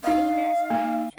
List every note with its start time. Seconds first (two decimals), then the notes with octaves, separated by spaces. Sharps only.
0.04 D#4 D#5 F5
0.70 A#3